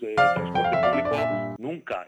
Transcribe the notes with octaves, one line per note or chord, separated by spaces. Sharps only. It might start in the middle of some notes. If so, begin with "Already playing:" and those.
F3 D5 F5
F2
F2 G5
F5
F2 E5
D5 F5
D4 E5
D5
A#2
E5
G2